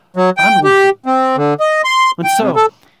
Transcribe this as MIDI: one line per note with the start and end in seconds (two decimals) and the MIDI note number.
0.16 0.30 54
0.37 0.60 79
0.64 0.90 67
1.06 1.36 60
1.37 1.54 50
1.60 1.82 75
1.84 2.11 84
2.24 2.39 79
2.39 2.51 48
2.56 2.66 69